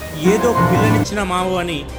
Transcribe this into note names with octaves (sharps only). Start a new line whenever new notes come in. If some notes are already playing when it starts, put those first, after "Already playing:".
D#5
F#3 G3 A#3 C4 E4 F#4
C5 G#5 G#6
E1 A#1 B2 C6
A2 B3 C4 D4 B6
A3 B3 D4 C#5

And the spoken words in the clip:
ఏదో పిల్లనిచ్చిన మావు అని